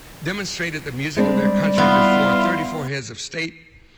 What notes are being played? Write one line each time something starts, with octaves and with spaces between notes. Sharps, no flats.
G3 G#3 C4 D4
B3 E4 F5 C6